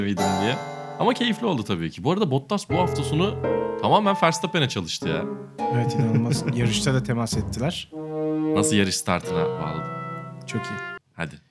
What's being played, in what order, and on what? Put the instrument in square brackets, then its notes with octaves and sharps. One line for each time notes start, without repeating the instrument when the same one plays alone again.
[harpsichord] E2 D3 E5 F5 G5
[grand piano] F1 G#4 E5 C7
A3 E4 A#4 C5
A5
C#3 G3 G#3
[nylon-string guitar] A#3 D4 B4 G#5
[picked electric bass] E3 F#3 A#3
A1 G3 G#3
D2 G2 C#3 G3
[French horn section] D#3
[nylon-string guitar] C3 F#3 [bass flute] A#4
[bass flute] E3 [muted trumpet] E5
[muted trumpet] F4 [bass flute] G4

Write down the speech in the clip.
miydim diye. Ama keyifli oldu tabii ki. Bu arada Bottas bu hafta sonu tamamen Verstappen'e çalıştı ya. Evet inanılmaz. Yarışta da temas ettiler. Nasıl yarış startına bağladım. Çok iyi. Hadi.